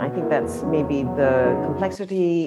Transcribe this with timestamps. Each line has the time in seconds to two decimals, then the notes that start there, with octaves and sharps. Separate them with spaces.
0.01 B2
0.21 A#3 E4
0.42 E2
0.62 C#3 F#3 C#4
0.82 E2
1.03 B2 F#3
1.22 F#2
1.43 C#3 F#3 B3 D#4
1.63 F#2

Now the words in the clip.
I think that's maybe the complexity